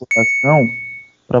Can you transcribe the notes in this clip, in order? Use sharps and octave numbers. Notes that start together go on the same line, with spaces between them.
C#7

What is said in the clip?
no coração pra